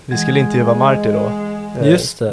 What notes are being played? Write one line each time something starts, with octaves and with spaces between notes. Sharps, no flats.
E3 G#3 F#5 G#6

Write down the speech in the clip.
Vi skulle intervjua Marti då. Eh, just det.